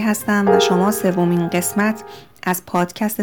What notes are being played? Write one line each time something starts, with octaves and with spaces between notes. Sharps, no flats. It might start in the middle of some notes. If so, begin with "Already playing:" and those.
G4 G#4 A#4 F5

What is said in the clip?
هستم و شما سومین قسمت از پادکست